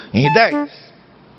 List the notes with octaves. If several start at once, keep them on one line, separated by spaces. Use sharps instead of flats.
A5
D4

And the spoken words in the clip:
em ideias.